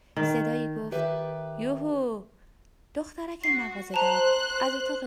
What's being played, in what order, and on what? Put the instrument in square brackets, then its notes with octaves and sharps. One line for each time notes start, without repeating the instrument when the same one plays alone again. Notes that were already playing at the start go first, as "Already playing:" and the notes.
[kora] D#3
[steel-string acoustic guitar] D#3 G4 B4 E5
[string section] F#4 [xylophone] C7
[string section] C5 F#6 [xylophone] A5 A#5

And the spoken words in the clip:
صدایی گفت یوهو دخترک مغازهدار از اتاق